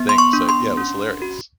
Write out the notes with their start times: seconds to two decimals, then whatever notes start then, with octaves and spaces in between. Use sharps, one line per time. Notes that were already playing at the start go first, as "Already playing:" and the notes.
Already playing: B3
0.09 C6
0.18 C#6
0.33 D4
0.49 C6
0.77 C#4
1.22 F#4